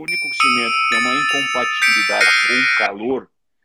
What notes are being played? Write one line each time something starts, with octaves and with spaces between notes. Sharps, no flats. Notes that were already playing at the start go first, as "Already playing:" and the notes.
D7
D#6 E6 C#7 D#7
A6 C#7
F7
G6 B6 C#7 D7
F6 F#6 A#6 C7 C#7 D#7